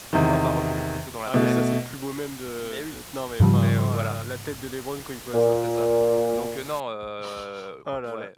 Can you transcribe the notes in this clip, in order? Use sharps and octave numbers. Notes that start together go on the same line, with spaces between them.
E2 C3 D#3
B2 A3 E4
G#2 C#3 F3 G3
A#2